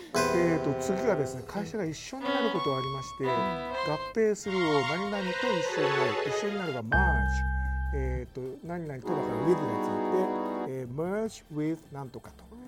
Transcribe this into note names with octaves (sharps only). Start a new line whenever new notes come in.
E2 C3 B4 C5
B3 C#4
C#6
B3 E4
C5 C6
F5 A#5 C6 C#6
B4 C5 A#5
F#4 G#4 A4 B4 C#5 A5
G#4 D#5
F5
C2 G#5 G6
G3 B3 D#4 E4 F#4 G#4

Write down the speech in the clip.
えーと、次はですね会社が一緒になることがありまして、うん、合併するを何々と一緒になる。一緒になるはマージ えーと、何々とだから with がついて、えー、merge with なんとかと、